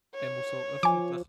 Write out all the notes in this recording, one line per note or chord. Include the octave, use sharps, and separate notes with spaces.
C#5
F3 G#5 D6